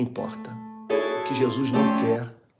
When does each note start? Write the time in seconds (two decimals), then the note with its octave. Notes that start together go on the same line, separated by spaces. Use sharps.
0.18 A3
0.89 E4 F#4 G#4 A4 C#5 E5
1.40 F4
1.73 F3 G3 A3 C4 C#4 G4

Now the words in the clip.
importa. O que Jesus não quer